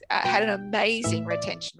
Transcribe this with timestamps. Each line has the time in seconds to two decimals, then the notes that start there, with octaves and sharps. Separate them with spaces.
0.25 B2 G5
1.04 A2 E3 E5
1.31 D5